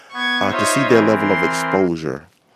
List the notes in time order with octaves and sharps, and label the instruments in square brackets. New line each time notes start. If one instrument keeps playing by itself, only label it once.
[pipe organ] B3 [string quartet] C#6 G#6
[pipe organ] D#4 F4 E5 [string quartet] C5 C#5 D#5
[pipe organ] E3 C4 A#4
[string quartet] C6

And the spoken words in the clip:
uh, to see their level of exposure.